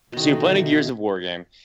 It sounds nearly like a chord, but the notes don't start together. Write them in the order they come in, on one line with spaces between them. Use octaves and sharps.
B2 D#3 A3 D3